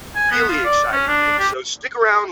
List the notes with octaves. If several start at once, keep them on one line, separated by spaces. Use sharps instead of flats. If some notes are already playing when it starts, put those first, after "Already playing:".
G#5
B3
F4
D5
C#4
D4
G4